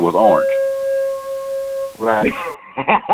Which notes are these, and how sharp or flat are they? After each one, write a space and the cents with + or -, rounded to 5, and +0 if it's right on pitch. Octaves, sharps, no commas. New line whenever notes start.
C#5 -40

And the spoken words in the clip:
was orange. Right.